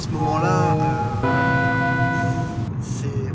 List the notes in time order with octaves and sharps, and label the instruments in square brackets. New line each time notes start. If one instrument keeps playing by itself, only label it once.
[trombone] D#3 [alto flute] G#5
[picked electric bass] C3 [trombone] E3 [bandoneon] B4 [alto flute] F5